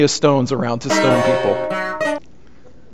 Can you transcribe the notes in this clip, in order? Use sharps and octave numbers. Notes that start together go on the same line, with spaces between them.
G3 A3 D#4
C3 D#4 F#4
F#3
D4 D#5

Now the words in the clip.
of stones around to stone people.